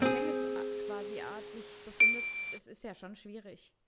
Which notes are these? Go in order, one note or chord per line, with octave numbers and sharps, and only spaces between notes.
C4 G#4
D7